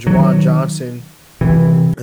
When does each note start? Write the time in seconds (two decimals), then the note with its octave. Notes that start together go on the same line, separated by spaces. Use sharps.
0.06 D#3 F#3
1.41 C3 E3